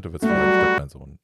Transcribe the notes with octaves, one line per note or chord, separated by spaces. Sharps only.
A3 F#4
G3
F#3
G3
G3